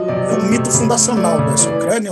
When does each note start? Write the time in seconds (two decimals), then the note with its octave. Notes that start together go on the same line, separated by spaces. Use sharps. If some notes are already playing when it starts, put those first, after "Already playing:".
Already playing: F3 F#3 D#5
0.08 C3 D5
0.31 A3
0.52 C3
0.74 C#3
0.95 A3
1.17 A3 D5
1.39 C#3
1.59 E3 D5